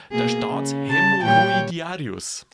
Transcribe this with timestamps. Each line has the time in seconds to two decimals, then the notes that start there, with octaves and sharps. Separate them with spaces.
0.12 B2 A#3 G#4
0.47 C#3
0.90 A5
1.23 A#2 G3 C#5 G5